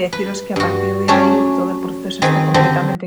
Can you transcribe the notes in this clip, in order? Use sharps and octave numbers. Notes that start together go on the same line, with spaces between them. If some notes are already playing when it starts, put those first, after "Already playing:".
B4
G2 F#4
F#3 A3 C#4 D4
D#3 C4 G#4 B4 G#5
D3 C4 G4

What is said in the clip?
deciros que a partir de ahí todo el proceso está completamente